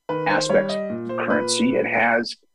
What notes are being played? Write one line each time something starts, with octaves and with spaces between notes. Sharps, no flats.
D#3 B4
C5
G3 C#5
D#5
A#2
C5
A#2 B4
A#2